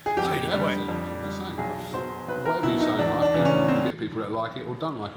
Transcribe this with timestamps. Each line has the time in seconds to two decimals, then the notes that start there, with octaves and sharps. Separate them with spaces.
0.06 G#4
0.17 F2 G4
0.53 D3 G3
0.88 F2
1.23 D3 G3
1.58 B1 G#4
1.93 B2 F#3 C5
2.28 B1 B4
2.45 A#4
2.63 B2 F#3 E4
2.81 D#4
2.99 E2 D4
3.22 D4
3.34 C#3 E3
3.45 C#4
3.68 C4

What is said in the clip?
no, you haven't said anything. I'm just saying, like, whatever you say in life, people you get people that like it or don't like